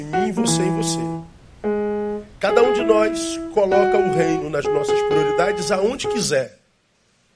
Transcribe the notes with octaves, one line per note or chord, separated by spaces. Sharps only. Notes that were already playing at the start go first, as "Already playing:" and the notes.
F#4
A#3
E3
G#3
G#4
G#4
E4
F#4
G#4
G#4
G#4
G#4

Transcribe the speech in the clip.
em mim você em você. Cada um de nós coloca o reino nas nossas prioridades aonde quiser.